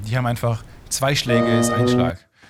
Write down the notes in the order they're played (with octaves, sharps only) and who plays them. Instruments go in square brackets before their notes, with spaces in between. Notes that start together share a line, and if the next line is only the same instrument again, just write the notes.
[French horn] A#2 [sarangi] D#5
[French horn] B2